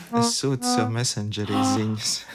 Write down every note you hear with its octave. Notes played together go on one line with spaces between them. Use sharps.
A#3
B3
C4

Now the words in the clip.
Es sūti sev messengerī ziņas.